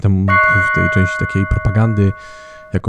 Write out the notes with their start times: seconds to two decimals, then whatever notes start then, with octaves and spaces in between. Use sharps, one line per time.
0.28 D#5 C#6 F#6 C7